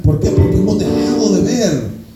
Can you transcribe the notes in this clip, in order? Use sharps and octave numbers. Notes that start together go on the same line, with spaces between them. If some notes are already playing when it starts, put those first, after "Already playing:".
F#3 A3 D4 G4
G3 A#3 D4 F#4 A4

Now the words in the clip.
¿Por qué? Porque hemos dejado de ver